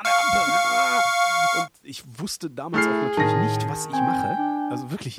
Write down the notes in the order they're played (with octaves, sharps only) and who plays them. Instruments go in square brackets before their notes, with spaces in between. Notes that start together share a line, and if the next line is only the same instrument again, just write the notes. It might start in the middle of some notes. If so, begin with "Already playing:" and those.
[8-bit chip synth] F5 C#6
[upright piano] A3 F6 C7 [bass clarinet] E4 [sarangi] G#4
[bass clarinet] A2 [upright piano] D#3 A#6 [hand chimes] A5
[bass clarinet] C4 [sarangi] G5 [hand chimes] G#5
[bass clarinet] D4